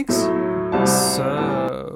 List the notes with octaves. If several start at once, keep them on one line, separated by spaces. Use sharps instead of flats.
A2 F#3 A3
C2 C3 G3 A5
A2 E3 G3 A5